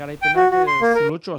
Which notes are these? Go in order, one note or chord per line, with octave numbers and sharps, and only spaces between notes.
G5
F#4
F#4
C6
A#3
A#4